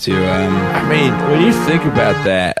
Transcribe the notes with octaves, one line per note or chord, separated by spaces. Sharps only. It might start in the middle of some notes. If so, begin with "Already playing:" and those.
D3 G#4
F3 A#3
D3
F3 A#3
D3
G#4
G#4